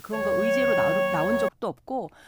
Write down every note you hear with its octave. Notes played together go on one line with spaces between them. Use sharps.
D#2 D#3 F#3 C#5
D#2 D#3 F#3
D#2 D#3 F#3 C#5